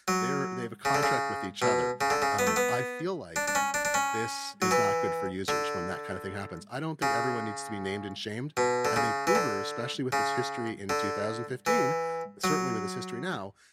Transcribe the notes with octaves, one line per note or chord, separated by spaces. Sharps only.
F#3
C#3
D3
C#3
B2
C#3
D3
C#3
B3
A3
B3
D4
D4
C#4
D4
D4
C#4
F#3
E3
D3
C#3
B2
D3
C#3
E3
D3
C#3
D3
E3
F#3